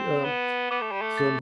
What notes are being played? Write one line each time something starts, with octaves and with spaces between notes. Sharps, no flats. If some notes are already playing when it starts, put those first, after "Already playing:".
Already playing: C4 E7
B3 G7
B3 D6
A3
G3
A3
A6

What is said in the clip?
äh, so ein